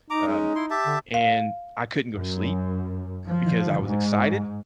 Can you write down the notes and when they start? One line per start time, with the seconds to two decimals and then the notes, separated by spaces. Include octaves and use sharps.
0.10 D#4 A#5 D6
0.27 G#3 C#4
0.55 E4 C6
0.70 G4 E5 A5
0.86 D3
1.14 F5
2.15 F#2
3.27 F3
3.84 G#2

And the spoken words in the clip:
um, and I couldn't go to sleep because I was excited.